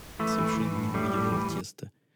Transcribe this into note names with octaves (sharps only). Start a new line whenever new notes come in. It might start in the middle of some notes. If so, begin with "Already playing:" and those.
E3 A3
E3
E3
A2
A2 G3
A2
E3